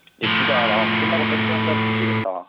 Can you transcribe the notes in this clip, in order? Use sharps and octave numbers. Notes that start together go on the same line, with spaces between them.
A2 F3